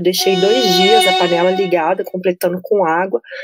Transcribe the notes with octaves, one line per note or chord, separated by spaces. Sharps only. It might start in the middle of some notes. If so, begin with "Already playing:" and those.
F#4 F#5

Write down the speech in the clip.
Deixei dois dias a panela ligada, completando com água.